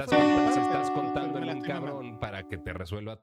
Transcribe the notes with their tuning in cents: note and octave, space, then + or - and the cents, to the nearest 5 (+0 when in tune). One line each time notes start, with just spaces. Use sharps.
D4 +5 F#4 +0